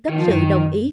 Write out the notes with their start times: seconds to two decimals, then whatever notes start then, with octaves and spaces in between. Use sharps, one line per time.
0.09 D#3
0.17 F3
0.26 F#2 D#3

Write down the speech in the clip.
cấp sự đồng ý